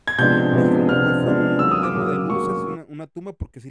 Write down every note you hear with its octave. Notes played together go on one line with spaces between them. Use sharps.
G#6
C3 F3 G#3 B3 D4 G6
C3 F3 G#3 B3 D4
C3 F3 G#3 B3 D4 F6
C3 F3 G#3 B3 D4
C#3 F#3 A#3 E6
D#6
D6
C#3 F#3 A#3
C#3 F#3 A#3 C#6